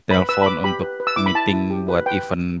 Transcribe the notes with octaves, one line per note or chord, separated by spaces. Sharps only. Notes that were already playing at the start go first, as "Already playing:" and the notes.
B4 B5
B4 E6
B5
B4 D6
G4 B5
B4
B4
E6
E4 D6
B5
E4 A5
E4
G4
B4
B4 G5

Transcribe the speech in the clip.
telepon untuk meeting buat event